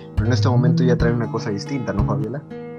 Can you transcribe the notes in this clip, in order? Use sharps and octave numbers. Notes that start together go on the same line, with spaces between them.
G#2
E3
E3
D3
C#3